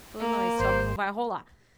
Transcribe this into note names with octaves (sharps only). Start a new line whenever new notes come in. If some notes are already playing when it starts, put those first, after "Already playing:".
A#3
G#1 C5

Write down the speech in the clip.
Falou, não, esse homem não vai rolar.